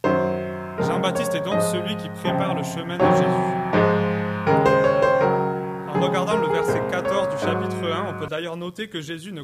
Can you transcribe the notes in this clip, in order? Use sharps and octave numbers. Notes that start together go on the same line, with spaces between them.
F#2 D#3 F#3 C5
C#2 C3 F3 G#3 A#4
C#5
G#2 F3 G#3 D#5
C#2 C3 F3
F2 C3 D#3 F#3 C#5
G#2 F3 G#3
D#2 C#3 G#3 A#4
C5
C#5
C5
C#2 C#3 F#3 A#4
D#2 C#3 F3 G#3 G#4
A#4
G#4
A#4
C2 A#2 G#3 C5
C#5
G#2 F#3